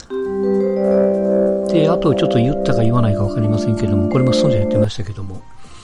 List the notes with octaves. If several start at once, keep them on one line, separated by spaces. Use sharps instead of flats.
C4 G4
G3
G3 B4
G3 C5
G3 D5
E5
G3 D5
E4
G3
C4
G3
G3
E4
E4 F5
C4
G3
G3
D5
F4 E5
D4
F4
D4
A3
F4
A3
D4
D4 C5
A3
A3 C5
A3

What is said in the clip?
で、あとちょっと言ったか言わないかわかりませんけども、これもストーンちゃん言ってましたけども、